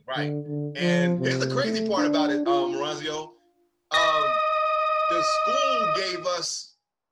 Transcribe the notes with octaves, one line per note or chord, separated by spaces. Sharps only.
D3
D3
F3
C3
A3
D4
F4
D#5 D#6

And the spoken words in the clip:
right. And here's the crazy part about it, um, Moranzio. Um, the school gave us